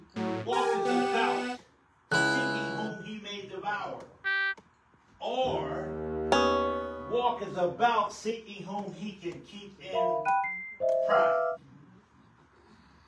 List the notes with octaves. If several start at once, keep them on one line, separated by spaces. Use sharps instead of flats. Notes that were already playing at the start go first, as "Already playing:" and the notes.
A2 F#3
G4 A#4 G#5
B3 F#5 E7
C#2 E4 F#6
G4
D#2
B3 C#4 D#6
A#4 E5 F5 B5
G5 B5 F#6 D#7
C7
C5 D#5 E5
B4 E5 F5 D6 E6 F6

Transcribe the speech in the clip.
Walketh about seeking whom he may devour. Or walketh about seeking whom he can keep in pride.